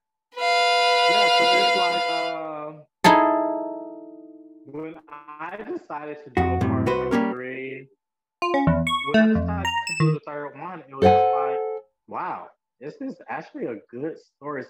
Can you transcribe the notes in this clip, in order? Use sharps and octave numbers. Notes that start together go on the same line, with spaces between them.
B4 F5
D#4 E4 G#4 A4
F2 F#4
F#2 A2 C3 G3
C2 F#4 B4 C5
G3 A#3 C#4 A#4
F4
C#4
E2
C#6
A3
F2
A#5
E7
D#3
A4 C5 D5 F#5 G#5